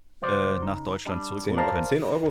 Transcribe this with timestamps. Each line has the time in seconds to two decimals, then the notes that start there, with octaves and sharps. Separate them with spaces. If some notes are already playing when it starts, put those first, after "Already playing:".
0.22 C#2 F#3 C5 D5
0.62 C#3 D#4
1.06 G3 D4
1.57 A#4 C5 D5 F5 A5 A#5